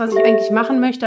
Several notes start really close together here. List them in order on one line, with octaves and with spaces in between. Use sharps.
A4 G4 E5